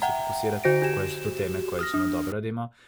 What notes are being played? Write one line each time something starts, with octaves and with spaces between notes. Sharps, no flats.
E5 F#5 G5 A#5
D3 F#4 C5 A#6 D7
F#4 G4 E7
D#6 F6 A#6
D4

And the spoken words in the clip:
se fokusirati, koje su to teme koje ćemo da obradimo,